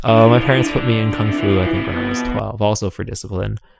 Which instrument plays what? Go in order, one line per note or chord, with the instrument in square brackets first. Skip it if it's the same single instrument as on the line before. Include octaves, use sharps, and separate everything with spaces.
[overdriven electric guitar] D3
E3
F3
E3
D3
D3
C3
E3
F3
E3
C3
B2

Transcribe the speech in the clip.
Uh, my parents put me in kung fu. I think when I was twelve, also for discipline.